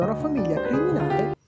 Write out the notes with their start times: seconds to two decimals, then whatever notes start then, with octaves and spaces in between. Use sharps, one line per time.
0.01 D2 D#5
0.20 D3
0.37 D2 D5
0.56 G3 C5
0.65 B4
0.73 D2 G#4
0.92 D3
1.00 F4
1.10 G4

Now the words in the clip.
a una famiglia criminale